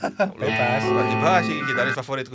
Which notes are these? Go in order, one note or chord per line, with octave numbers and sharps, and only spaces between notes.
A2 A3 A#6 B6 D#7
C3 C4 F#4 C#6 D6
E6 F#6 C7
A#2 G3 A4 E6 G6 B6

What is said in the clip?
kan, bebas. kok dibahas sih gitaris favoritku?